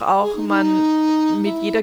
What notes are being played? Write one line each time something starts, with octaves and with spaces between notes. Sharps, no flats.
G#4
D#4
D#4
E4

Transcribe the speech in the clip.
auch man mit jeder